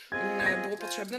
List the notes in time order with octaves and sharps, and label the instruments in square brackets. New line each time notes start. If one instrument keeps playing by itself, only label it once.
[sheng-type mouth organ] C4 F4 G#4 D#5 G#5 [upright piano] G#6
[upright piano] G#6
A#6
[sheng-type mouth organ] F4 C5 G#5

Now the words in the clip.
mm, było potrzebne.